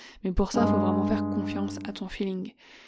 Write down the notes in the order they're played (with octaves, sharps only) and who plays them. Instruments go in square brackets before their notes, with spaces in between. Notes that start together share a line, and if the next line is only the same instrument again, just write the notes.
[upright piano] G2 G#3 D#6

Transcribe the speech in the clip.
Mais pour ça, il faut vraiment faire confiance à ton feeling.